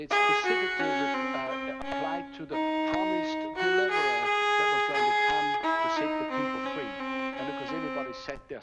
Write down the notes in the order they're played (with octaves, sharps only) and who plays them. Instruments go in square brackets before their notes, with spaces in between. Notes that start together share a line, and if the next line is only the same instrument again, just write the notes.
[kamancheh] G#4
F#4
C#4
C4
C4
C#4
D#4
F#4
G#4
G#4
G#4
E4
D#4
C4
C#4
C4
C#4
C4